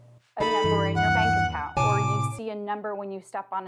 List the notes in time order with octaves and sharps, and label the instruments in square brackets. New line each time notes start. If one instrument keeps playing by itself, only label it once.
[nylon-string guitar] D#4 A4 [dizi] B5
[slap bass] G2 E3
[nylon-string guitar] D#2 [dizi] F#5
[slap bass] A2 C3 [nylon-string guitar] C#5 G#5 A5 [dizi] D6